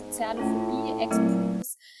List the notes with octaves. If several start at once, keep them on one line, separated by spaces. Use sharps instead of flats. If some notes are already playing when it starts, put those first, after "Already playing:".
Already playing: G#2 B3
A2 A3 C#4 F4
A#2 F#3 A3 C4 E4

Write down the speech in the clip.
soziale Phobie, Expos,